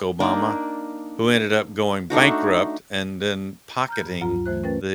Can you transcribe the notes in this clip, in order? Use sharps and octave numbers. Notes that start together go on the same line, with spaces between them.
A#3 D4 D#4 D5
A3 D4 D#4 F#4
A#5 F6 G6
G2
D2 G2 F#3 F4 A#5
E3 A3 C5 F#6
A3 C#4 A#4 B4 G5 A6